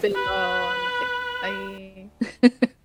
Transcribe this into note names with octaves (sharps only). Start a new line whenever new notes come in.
B4 F#6